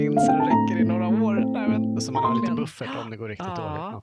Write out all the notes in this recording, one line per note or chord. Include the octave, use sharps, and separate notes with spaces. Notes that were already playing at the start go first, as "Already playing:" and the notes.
Already playing: D3 A3
F5
C4
G5
A5
A2 A#5
A2
A3
C4
A2
A3
A#5
A#3 C6